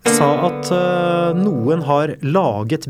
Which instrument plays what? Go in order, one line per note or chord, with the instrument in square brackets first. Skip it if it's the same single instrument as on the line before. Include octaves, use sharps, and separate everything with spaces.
[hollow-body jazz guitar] D3 A#3 B3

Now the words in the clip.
sa at uh, noen har laget